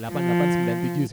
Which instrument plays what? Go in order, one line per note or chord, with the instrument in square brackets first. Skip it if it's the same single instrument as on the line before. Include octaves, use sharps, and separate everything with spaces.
[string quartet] F3